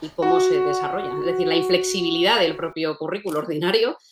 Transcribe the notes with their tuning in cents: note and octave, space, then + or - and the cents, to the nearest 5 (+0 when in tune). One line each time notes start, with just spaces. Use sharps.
F#4 +0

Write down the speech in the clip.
y cómo se desarrolla. Es decir, la inflexibilidad del propio currículo ordinario